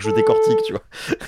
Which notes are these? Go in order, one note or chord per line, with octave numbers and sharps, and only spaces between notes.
A4